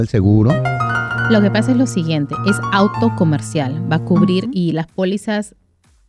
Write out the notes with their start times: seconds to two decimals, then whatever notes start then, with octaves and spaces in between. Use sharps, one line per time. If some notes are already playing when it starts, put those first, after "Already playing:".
0.19 A#2
0.49 C3 D#5
0.65 F5
0.79 A#2 D#6
0.89 F#6
0.95 F6
1.11 A#2 F6
1.18 F#6
1.25 F6
2.33 A#2 D#6
2.48 F6
2.63 C#6
2.79 C6
2.94 A2 A5
3.55 A#2
4.16 C#6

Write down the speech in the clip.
el seguro. Lo que pasa es lo siguiente, es autocomercial, va a cubrir y las pólizas,